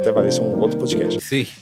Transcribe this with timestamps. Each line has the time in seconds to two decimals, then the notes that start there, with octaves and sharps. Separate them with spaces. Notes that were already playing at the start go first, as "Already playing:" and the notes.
Already playing: C5
0.15 C3 F3 A3 D4 F4
0.53 C3 D#3 G3 A#3 D#4 A#4
0.91 F3 A3 D#4